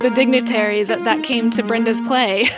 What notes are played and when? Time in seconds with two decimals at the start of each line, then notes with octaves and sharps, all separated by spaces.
0.01 A#3
0.89 F4
1.10 D#4
1.33 A#3
1.55 G#3
1.77 A#3